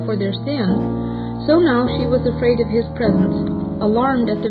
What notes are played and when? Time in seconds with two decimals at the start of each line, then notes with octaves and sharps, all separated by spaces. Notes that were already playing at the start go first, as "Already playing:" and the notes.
Already playing: A#2 A#3 E4
0.67 A#1 A#2 A#3 C#4
1.86 D#2 D#3 A#3 C#4
3.04 G#1 F#2 E3 G#3 D#4
4.23 E3 G#3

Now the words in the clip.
for their sin, so now she was afraid of his presence, alarmed at the